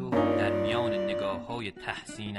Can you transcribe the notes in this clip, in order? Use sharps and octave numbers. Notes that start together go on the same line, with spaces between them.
G2 A#3 C#4 D#4 F4 D5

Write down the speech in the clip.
و در میان نگاه های تحسین